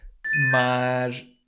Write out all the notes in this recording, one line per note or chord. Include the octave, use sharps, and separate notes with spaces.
A6
D#7
A6
G6
F#7